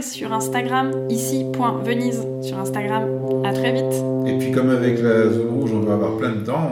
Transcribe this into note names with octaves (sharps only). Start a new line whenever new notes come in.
C3
C3
A#2
A2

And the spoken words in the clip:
sur Instagram, ici.venise sur Instagram. À très vite. Et puis comme avec la zone rouge, on va avoir plein de temps,